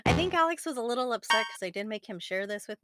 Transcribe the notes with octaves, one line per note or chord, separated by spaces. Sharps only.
A#1 E2
A#5 C#6 G6